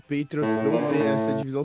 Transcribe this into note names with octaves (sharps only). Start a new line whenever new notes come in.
A2
A2
A#2
D3
C#3
A2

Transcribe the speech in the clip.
Patriots não ter essa divisão